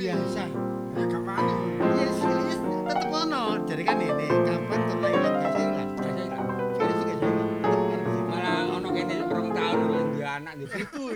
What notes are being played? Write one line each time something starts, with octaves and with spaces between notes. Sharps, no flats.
A#2 G3 C4
A#2 G3 C4
A#2 F3 A#3
A#2 F3 A#3 B5
A2 F3 G#3 C4
A2 F3 G#3 C4 A5
D#3 F#3 A#3
F5
F#5
D#3 F#3 A#3 G5
D3 F3 A3 C4
D3 F3 A3 C4 G#5
D5
A#2 F3 A3 C5
A#2 F3 A3
D5
D3 G3 C4 C#5
D#5
F5
E5
D3 G3 C4 E5
B2 G3 C4
G5
B2 G3 C4 F#5
C5
B4
B4
A2 F3 G#3 A4
A2 F3 G#3
A#2 F#3 A3 G#4
A#2 F#3 A3
D3 F3 A#3 E4
F4
F#4
F#4
D3 F3 A#3 F4
F4
E4
F4
A2 F3 A3 C4
G#4
A4
A2 F3 A3 C4 A#4
B4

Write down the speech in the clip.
biasa. Lah ya gak wani ngono. Iya, si- iya tetep ono. Jadi kan ini, kapan corona hilang gak bisa hilang. Gak saya hilang ya. Virus itu gak bisa hilang, tetap ada di situ. Malah ono kene rong tahun lho duwe anak duwe putu